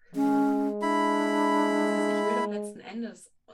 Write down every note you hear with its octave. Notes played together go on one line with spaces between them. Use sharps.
G#3 C#4
D4 E4 B5